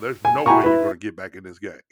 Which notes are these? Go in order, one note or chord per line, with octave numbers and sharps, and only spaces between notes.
G#5
E4 F#4 G5 G#5 A#5 C#6
E4 B4